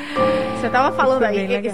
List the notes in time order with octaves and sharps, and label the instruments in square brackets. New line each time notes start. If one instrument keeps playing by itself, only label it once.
[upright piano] B1 A2 D6 [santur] C5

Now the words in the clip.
Você tava falando Foi aí, legal.